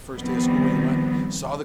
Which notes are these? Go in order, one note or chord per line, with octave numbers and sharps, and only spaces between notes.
D#3 F3 G3 B3 C4